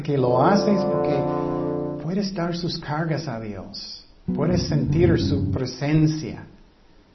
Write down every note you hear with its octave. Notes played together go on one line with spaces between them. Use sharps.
F2 D3
F#3 B3
B1 F#2
D3 A3 A#3
F#1 G2 D3
C#2 F#2 A#2 D3
F1 G2 G3 C#4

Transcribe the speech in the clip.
que lo haces porque puedes dar sus cargas a Dios. Puedes sentir su presencia.